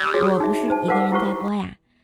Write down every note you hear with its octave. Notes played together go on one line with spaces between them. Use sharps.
F#4 G#4 C#5 D6
D#4 E5
D#4 C5 A5
A#4 C5 F5 F#5 D6
E4 G4 C5 C#6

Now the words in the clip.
我不是一个人在播呀。